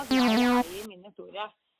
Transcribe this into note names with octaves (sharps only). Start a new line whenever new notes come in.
C4
B3
A3
B3